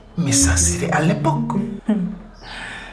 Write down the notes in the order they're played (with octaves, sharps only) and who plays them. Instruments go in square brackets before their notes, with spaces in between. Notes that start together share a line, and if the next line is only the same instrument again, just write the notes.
[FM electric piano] C#4
E2
F3
D3
D3
D3
A#3
G3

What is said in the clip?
mais ça c'était à l'époque.